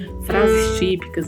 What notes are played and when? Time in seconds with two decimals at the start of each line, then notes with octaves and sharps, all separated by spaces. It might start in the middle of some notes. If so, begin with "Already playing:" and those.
Already playing: F#3
0.10 B1
0.28 B1 A3
0.47 B1
0.65 F#2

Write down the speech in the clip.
frases típicas,